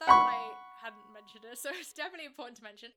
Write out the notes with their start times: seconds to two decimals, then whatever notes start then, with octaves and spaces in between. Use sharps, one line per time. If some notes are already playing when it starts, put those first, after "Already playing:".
0.07 F#5 B5 C#6